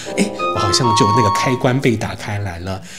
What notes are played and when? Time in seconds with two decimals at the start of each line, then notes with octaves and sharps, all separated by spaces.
0.06 C2 G#2 G3
0.39 F2 D#6
0.56 E2 F4 E6
0.84 A#5 C#6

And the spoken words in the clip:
诶，我好像就那个开关被打开来了。